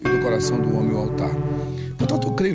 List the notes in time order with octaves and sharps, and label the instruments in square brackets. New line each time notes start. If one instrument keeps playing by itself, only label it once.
[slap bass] F1 E3 D4 [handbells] F#4
[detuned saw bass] D3
[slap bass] A#2 [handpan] C#3 C4